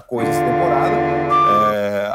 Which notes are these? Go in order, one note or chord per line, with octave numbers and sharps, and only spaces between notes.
E2 D3 F4
D6